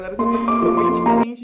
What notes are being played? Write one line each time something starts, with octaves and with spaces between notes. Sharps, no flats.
A#3 C6
D6
F3
C6
A#3 A#5